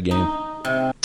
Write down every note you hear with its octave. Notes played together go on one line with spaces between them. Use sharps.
D#4
C3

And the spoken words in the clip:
game?